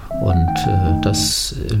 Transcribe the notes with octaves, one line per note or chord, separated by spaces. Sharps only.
D#2 D#3 F#3 C4 E5
F#5
F#2 D#3 A3 D#4 G5
F#5
G5
F#2 D#3 A3 D#4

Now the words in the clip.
Und äh, das,